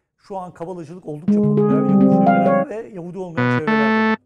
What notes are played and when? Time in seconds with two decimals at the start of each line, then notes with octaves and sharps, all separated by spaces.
1.28 G#3
1.44 D3
1.57 G#4
1.71 C4
1.89 G3
2.01 C4
2.12 F3
2.27 F5
2.46 C#5
3.38 B2
3.67 A3